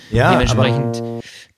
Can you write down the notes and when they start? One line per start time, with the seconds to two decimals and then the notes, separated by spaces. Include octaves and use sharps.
0.14 A#2
0.29 B2
0.43 A#2
0.53 A2
0.64 A#2